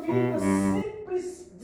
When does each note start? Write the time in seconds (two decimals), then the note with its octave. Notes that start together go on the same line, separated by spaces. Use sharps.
0.09 B2
0.39 G2